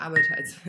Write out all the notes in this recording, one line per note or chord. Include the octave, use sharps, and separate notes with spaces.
A#6